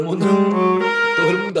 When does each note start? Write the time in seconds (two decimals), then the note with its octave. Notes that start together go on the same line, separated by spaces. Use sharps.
0.19 G3 G#3
0.52 F#3
0.83 A#4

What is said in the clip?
mundo, todo el mundo